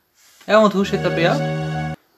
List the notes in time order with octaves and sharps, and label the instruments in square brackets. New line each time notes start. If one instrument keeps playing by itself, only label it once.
[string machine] D#2 C#5 F#5